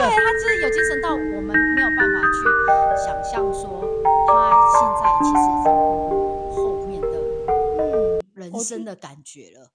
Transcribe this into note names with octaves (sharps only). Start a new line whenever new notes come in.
A4 G6 A#6
A6 C7
A4
G6 A#6
D#4
D#4 G6 A#6
G6 A#6
G4 F#6 A6
D#6 G6
A#4 D6 F#6
D#5 G5
D5
G4
A4
G5 A#5
D5 A#5 D6
A#5 D6
D5 A5 C6
A5 C6
D4
F#5 A5
A#4 D#5 G5
G4
G4
A#4
A4 F#5
D#5
A4